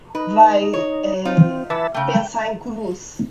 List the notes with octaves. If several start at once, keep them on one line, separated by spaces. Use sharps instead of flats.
D#4 B4
C#5
C4 D#4 F4
E3 B4 E5 A5
C#3 A3 G5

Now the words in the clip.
vai é, pensar em cruz?